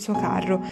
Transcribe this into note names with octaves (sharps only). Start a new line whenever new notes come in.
B1 B2 G#3 G#5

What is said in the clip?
suo carro,